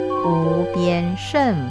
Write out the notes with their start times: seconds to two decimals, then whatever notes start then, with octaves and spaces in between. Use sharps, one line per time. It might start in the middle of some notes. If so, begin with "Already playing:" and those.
Already playing: D#4 F#4 C5
0.10 C#6
0.17 C6
0.24 A#5
0.31 C6
0.42 F4 A#4 C#5 C6
0.74 C6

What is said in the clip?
无边胜